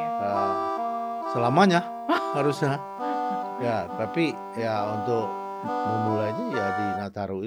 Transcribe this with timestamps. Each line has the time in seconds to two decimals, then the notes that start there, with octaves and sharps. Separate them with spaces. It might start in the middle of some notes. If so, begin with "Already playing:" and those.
Already playing: A#3
0.33 E4 G4
0.77 A#3
1.21 E4 G4
1.66 A#3
2.10 E4 G4
2.54 G3
2.98 B3 D4
3.42 G3
3.86 B3 D4
4.31 G3
4.75 B3 D4
5.19 G3
5.64 B3 D4
6.08 E4
6.52 A#4 D5 F#5